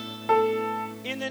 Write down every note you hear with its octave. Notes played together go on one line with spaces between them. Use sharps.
A4